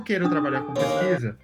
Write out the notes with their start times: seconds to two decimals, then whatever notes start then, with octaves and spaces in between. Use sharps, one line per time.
0.24 C#4 D4 D#6
0.51 A4 G#5
0.76 D#2 A#3
0.97 C5 C#5 F5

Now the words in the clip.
queira trabalhar com pesquisa,